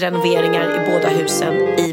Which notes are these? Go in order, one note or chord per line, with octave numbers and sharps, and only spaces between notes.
A#3 A#4
D#3 G#4
D4 G#4
D#3
D3 G4
G2 F4
F3 G4
G#4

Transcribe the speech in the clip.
renoveringar i båda husen i